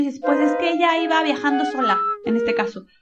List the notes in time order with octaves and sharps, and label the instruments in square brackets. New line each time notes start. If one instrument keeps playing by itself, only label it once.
[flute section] D#4 B4 C5 [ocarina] F5
[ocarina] F5
[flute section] G#4
[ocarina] F#5
E6
A#4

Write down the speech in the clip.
dices, pues es que ella iba viajando sola, en este caso.